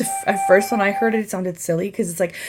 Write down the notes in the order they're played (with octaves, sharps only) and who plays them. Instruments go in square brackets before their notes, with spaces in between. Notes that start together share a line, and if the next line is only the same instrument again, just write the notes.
[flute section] G5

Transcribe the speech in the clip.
at first when I heard it, it sounded silly because it's like